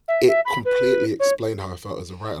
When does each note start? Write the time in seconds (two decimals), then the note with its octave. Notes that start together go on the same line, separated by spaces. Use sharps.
0.08 E5
0.28 E5
0.45 B5
0.65 B4
1.20 C#5